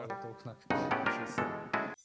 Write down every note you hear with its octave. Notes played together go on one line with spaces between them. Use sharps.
G3
B1 G2 C#3 D#4 F#5
A2 A3 B3 C#4 G4 F#5
A#3 D4 F4 G4 A#4 C5
G1 B2 E3 G#3 A4
G#3 A3 C#4 E4 F#4 G#4